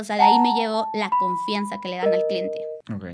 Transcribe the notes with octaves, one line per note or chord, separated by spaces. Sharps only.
F#5 A5 A#5
A5
B5
A#4 D#5